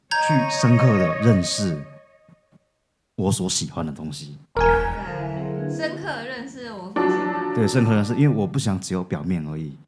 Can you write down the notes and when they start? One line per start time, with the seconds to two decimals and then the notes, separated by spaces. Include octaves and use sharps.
0.11 C#5 D#5 A#5 G6 G#6
4.57 E1 A#4 G#5
5.04 D3 A4 C5 F5 A#6
5.19 D3 F#3 E4 E5 G#5 A5
5.36 C4 E4 G#4 A#4 F#5 C6
5.56 D3 A#3 D4 B4 G#6
6.96 F3 F#3 D4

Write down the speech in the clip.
去深刻的认识我所喜欢的东西。哇塞，深刻认识我所喜欢的。对，深刻认识，因为我不想只有表面而已。